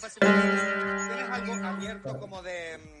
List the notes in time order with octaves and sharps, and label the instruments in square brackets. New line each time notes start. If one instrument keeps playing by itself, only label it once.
[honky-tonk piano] G3 G#3